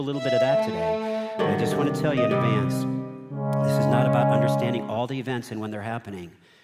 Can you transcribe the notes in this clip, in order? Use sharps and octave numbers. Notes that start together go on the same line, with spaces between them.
E5
A3
G2 D3 D#3 F#3
C3
D#5
C3 G3
C#3 G#3 C#4